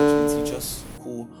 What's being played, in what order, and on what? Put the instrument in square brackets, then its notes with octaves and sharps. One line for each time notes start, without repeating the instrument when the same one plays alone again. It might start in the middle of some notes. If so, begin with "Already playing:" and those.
Already playing: [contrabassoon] D3